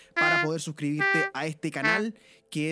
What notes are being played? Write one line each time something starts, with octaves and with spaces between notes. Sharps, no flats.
F4
G4
A3